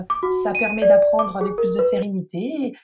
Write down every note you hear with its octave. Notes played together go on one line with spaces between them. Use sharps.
D6
F#4
D#7
D5
D6
G#4
A#4
B4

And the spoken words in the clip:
ça permet d'apprendre avec plus de sérénité.